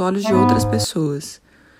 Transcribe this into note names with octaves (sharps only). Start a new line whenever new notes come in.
A3
G#2 B3